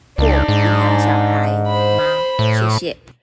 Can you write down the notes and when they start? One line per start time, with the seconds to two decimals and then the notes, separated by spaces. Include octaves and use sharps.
0.18 C#2 D4 D#4
0.48 G#2
1.67 C5 B5
2.39 A2